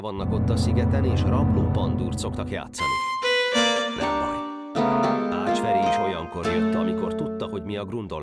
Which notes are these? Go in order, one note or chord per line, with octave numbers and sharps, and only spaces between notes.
F1 A#1 F2 G#2 C#3 B3
C6
B4
A#3 D5
D4 G4 A#5 C#6
C#3 A3 B3 A#4
G#3 G4 A4 D6
G#3 A#3 F4
C5 D#5
F#2 A3 A4